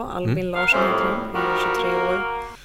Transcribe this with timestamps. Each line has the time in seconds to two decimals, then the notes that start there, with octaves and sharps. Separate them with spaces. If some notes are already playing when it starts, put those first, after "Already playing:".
0.54 B3 A#4 F5
0.72 F2 A#3 C#4 C5 E5
0.88 A2 G3
1.34 D#3 F3 G3 F#4 A#4
1.75 A#3